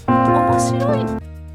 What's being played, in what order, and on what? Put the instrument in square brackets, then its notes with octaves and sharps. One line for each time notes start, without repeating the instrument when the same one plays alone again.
[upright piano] A#2 [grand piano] C4
[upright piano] F4
A#2
A#2
A3